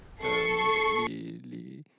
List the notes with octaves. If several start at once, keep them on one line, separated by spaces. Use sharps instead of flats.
A4 C#6 C7